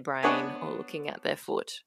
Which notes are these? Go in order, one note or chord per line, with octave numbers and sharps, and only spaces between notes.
B3 D4 B4 C#5 D#5 G#5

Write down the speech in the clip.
brain or looking at their foot.